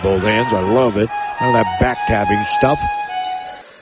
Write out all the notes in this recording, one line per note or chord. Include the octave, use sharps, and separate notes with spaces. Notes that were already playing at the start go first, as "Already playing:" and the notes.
A#5
G#5
A#5
F#5
G#5
G#5
G#5
G#5
F#5